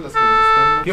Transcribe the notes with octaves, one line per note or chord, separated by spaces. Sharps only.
A4